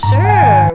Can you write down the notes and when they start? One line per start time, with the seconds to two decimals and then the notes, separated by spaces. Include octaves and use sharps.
0.03 G#2 A#5
0.23 G#2 F#5
0.29 G#5
0.43 D#3